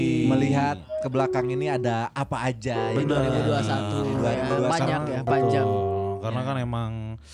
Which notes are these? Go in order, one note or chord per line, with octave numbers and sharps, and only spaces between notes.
C4
D#5
F#4
F4 G4 A4 A#4 C5 B5
G4 C5 E5
G#2
C2
C#4 F#4 A#4 C#5 D6
G4 F5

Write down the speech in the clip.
Melihat ke belakang ini ada apa aja Di 2021 ya. 2021. Banyak ya, Betul. panjang. Karena kan emang